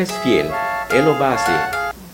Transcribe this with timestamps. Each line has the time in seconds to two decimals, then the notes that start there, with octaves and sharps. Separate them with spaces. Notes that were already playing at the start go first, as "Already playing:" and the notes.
0.09 G#4 E5
0.50 C#5 F5 A5
0.90 G#4 F5
1.32 C#5 F5 A5
1.46 F#5
1.72 G#4 F5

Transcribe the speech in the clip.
es fiel, Él lo va a hacer,